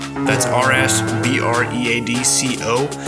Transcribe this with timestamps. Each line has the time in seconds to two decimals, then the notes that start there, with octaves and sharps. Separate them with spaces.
0.16 C#3
0.26 C3
0.36 B2
0.45 A#2
0.66 A#2
0.76 A2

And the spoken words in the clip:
That's R S B R E A D C O,